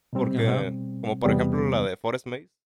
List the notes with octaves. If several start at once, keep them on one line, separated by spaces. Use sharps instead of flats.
B2 G3 C4
E2 C3 G3 B3